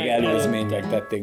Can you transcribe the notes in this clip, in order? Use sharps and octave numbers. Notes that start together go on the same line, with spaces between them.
E2 E5
C#5
E5
C#3 G#3
G#2
E3 G#3 B3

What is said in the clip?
meg előzménynek tették